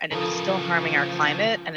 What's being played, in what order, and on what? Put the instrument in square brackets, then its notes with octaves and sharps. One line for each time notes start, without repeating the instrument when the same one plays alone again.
[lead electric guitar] C#3 E3 [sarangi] F3 [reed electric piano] A4 A#4 D#6